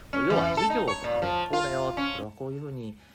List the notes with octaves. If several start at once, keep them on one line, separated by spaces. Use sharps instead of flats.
C#4
E3
A4
D#4
C#5
A#2
F3
F4
C#4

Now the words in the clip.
要は授業とかでこうだよこれはこういうふうに、